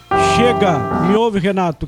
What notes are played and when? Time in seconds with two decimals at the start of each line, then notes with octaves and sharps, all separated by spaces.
0.11 F#1 F#2 E3 G4
0.91 B1 B2 F#3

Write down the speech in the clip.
Chega, me ouve, Renato.